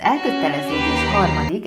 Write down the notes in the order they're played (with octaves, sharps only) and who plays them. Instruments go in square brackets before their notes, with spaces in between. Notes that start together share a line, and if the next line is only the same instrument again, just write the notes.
[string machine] C#4 [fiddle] F#4
[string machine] D#2 A#5 C7 [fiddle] G4 B4